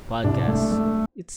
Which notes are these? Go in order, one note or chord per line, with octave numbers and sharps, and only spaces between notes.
C2 D4
A3
A3